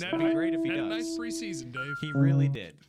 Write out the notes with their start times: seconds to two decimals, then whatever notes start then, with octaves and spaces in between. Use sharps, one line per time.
0.13 E4
1.77 F6
2.15 C#3